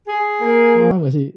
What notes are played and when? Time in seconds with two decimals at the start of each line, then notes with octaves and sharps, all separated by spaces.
0.07 G#4
0.40 A#3
0.74 F3